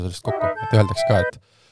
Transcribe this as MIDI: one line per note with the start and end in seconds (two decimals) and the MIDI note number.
0.24 0.35 64
0.24 0.35 66
0.24 0.35 67
0.24 0.35 75
0.38 0.50 63
0.38 0.50 71
0.38 0.50 76
0.54 0.80 69
0.54 0.80 91
0.81 0.91 81
0.81 0.91 84
0.95 1.12 76
0.95 1.12 79
1.14 1.28 71
1.14 1.28 75
1.14 1.28 91